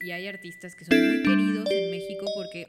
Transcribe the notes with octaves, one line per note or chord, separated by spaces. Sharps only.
B6
C4 D4 E4 A4 E5 G#6
G3 D4
G4 D5
D#5